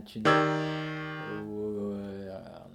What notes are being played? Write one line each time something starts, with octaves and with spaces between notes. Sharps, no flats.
D#3 G4 D5 E6 G#6